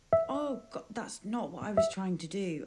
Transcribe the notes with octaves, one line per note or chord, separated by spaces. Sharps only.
E5
E5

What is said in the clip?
Oh God, that's not what I was trying to do.